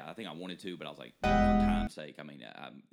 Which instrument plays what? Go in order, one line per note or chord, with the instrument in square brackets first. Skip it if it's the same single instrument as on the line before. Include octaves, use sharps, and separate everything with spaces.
[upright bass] D#1 E2 [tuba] G#3 [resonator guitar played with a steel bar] E4 G4 D#5 [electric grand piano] F#5